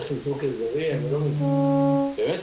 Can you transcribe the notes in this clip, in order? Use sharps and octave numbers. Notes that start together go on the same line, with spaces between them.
D3
C#4